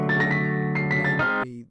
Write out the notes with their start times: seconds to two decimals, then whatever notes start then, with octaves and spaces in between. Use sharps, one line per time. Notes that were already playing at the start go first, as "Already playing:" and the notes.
Already playing: D3 F#3 A3
0.09 A6
0.20 A#6
0.31 B6
0.75 C7
0.91 B6
1.05 A6
1.19 G#3 C4 D#4 F6